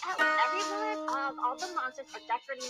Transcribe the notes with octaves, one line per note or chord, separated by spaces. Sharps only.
D#4 D#5 F#6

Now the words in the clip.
Oh, everyone, um, all the monsters are decorating